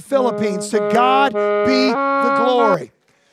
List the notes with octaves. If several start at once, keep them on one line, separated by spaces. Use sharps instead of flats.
G#3
G#3
G#3
A#3
C#4
C#4